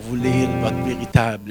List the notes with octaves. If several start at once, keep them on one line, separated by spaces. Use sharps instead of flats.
F2 B2 G3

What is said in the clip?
vous lire votre véritable